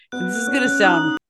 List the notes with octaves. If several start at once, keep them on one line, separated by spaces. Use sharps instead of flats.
B3 F#6
F#6
C#4
F#6
D#4 D#6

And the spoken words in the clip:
and this is gonna sound